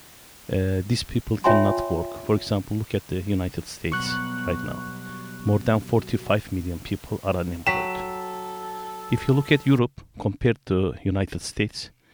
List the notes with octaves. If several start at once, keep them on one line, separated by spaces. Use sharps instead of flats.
F4 C#5 E5 G5 G#5 C6
B2 F#3 G3 C#6 F#6
F#3 A4 G5 B6 E7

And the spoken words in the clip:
uh, these people cannot work. For example, look at the United States right now. More than 45 million people are unemployed. If you look at Europe compared to United States,